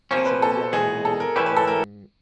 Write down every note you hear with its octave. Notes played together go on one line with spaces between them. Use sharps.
C3 F3 A#3 C#4 C5
B4
A4
E2 B2 G#3 G#4
A4
A#4
E3 A3 C#4 E4 G4 B4
B4
A4
A#4